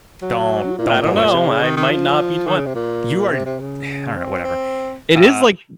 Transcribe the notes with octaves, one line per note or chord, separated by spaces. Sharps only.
F#3
A#2
C3
C#3
D#3
D#3
F3
D#3
C#3
C3
A#2
C3
C3
C#3
C4
C4